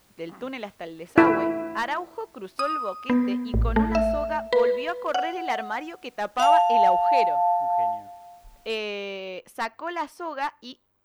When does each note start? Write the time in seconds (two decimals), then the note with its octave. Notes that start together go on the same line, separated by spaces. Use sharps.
1.18 E4
2.59 D#6
3.10 B3
3.54 A1
3.76 A3
3.95 E5
4.53 B4
5.14 F#5
6.40 F5 A5